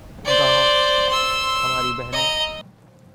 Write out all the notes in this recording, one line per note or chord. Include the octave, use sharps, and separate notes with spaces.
C5 D5
C6 E6
D#5 A#5